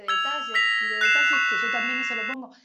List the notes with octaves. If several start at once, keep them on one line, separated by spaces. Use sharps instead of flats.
E6 G#6 F7
E6 A#6 B6 F7
F#6 C7 E7
C#6